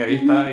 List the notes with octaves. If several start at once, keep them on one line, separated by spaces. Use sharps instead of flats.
C#4
D4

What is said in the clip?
ahí está